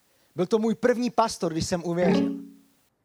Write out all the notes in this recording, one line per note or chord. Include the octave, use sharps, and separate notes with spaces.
F#3 A3 C#4 G4 G#4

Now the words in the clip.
Byl to můj první pastor, když jsem uvěřil.